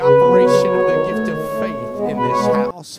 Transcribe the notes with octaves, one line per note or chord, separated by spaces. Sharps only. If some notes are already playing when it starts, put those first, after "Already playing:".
C#3 B4
F#3 B3
B4
C#3 C#5
F#3 B3
D#3
A3
D#3
A3
B2
G#3 B3
B2 B4
C#5
G#3 B3